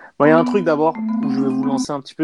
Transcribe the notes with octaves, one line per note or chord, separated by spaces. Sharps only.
B3
B3
A3
B3
C4
D4
C4
B3